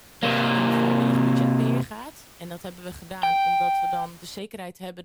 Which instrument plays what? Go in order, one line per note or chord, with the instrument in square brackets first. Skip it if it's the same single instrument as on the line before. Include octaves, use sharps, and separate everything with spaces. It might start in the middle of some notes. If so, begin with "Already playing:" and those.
[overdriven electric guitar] C3 A#3
G5